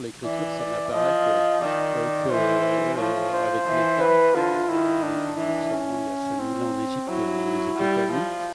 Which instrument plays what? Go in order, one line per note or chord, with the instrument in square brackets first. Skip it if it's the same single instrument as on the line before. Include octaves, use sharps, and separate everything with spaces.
[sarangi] E3 [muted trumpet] D5
[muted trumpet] D5
[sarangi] F3 [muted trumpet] D#5
[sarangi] D#3 [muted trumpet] D5
[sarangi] E3 [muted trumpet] C5
[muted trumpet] C5
[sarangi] F3 [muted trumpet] C#5
[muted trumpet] C5
[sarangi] E3
[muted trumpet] B4
[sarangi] D3 [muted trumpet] F4
[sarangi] D#3 [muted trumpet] E4
[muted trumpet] D4
[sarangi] E3
[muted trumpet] C#4
C4
[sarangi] F#3 [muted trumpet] E4
[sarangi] G3
F3